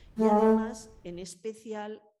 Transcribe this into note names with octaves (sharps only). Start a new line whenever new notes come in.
A3
G#3
A3